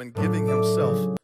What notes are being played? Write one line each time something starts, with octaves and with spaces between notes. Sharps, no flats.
A2 F#3 A3 D4 F4 A4 B4
D5 E5
C#3 F3 G#3